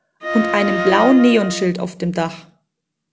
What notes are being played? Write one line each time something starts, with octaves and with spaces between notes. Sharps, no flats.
F4 D#5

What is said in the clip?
und einem blauen Neonschild auf dem Dach.